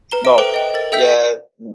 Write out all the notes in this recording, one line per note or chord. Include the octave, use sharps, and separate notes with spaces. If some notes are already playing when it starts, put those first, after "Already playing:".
B4 A#5 G7
E5 D7
A4 B4 C5 G5 D6 D7
D#5 G5
A#4 A6
A4 E5 G5 E6 G6 B6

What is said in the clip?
no, je,